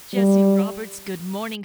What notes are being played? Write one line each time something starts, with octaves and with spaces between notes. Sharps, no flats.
G3